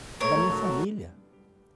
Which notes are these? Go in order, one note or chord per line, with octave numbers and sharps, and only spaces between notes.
A3 A#4 C#5
A3
F#3
F#4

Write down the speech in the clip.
É da minha família.